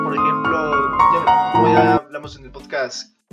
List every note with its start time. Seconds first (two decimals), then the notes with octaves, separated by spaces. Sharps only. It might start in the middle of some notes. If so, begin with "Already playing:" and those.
Already playing: D#3 A3 C4 C#6 F6
0.17 C6 D#6
0.45 C#6 F6
0.72 C#6 F6
0.93 C6
0.99 A#5 C#6
1.27 F#5 A#5
1.54 A2 F3 A#3 A#5
1.66 A5
1.77 F#5